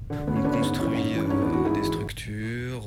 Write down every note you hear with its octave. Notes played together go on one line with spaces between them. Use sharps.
D3
D2 B3
C#4
D3 B3 D4
C#4
G#2 B3
E3 C#4
G#2
E3
D4
G#2 C#4
B3 D4
E3
D4 F#4
G#2 E4 G#4
E3